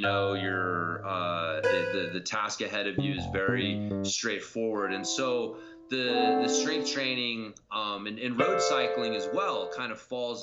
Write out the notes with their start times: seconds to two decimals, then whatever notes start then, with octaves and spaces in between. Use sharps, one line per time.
0.04 G#2 D5 F5 F6
1.63 B4 C5 G#6 D#7
2.98 C#3
3.17 F1
3.48 B2
3.62 G#2
3.91 G2
4.74 E4 F#4 C5
6.08 D3 B3 C4 F#4 A4
8.40 A4 C5 D5 F5 E6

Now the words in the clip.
know, your uh, the the task ahead of you is very straightforward, and so the the strength training um, and, and road cycling as well kind of falls